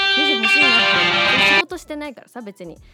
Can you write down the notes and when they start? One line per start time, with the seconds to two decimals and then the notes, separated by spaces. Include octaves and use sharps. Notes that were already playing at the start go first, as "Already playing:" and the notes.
Already playing: G4
0.45 G4
0.63 F4
0.79 G3
0.96 F3
1.13 G3
1.25 G#3
1.38 G3